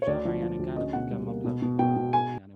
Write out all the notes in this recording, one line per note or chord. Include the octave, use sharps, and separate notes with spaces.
C#5
D2 D5
F3
F3
D2
C#4 D#5
B2 F#5
G3
A#3
B2
B2
B2 G5
B2
G#5